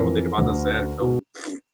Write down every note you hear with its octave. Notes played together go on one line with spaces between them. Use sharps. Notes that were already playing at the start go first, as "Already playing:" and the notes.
Already playing: F2 E3 A#4
D2 D3
B2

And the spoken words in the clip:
uma derivada zero. Então,